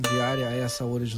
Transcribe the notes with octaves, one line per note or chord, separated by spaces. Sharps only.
D5